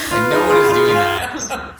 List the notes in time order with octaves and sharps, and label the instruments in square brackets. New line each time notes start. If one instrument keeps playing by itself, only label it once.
[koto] F4 [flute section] B4
[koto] D#4 [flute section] G#4
[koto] F4 [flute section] B5
[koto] F4 [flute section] G#4
[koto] F4 [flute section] F5